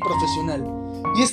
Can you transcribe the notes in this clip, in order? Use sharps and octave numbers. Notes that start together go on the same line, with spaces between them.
C6
F#2 A#5
A#3
D#3 C#6